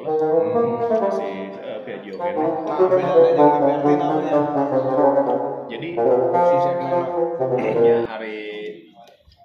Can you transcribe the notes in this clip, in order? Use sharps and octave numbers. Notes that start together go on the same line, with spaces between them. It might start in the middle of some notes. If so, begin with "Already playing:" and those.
D#3
D#3
E3
A#3
A#3
A3
G3
F3
D#3
E3
G#3
F#3
F#3
F3
E3
D3
C#3
D3
D#3
D3
C#3
C3
C3
D3
C#3
C#3
B2
A#2
C3
B2
C3
F3
F3
E3
C3
B2
A2
A#2